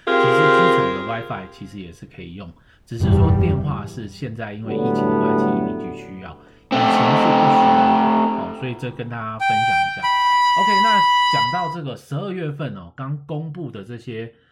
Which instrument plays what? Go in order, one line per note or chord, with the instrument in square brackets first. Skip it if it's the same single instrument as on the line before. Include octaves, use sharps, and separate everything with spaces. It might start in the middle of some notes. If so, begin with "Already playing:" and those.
[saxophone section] C4 F4 G4 G#4 A#4
[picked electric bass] F#1 G#2 B2 [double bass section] E2 G3
[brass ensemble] A2 D3 F#3 G3 A3 B3
[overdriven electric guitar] A3 C4
[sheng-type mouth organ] G5
B5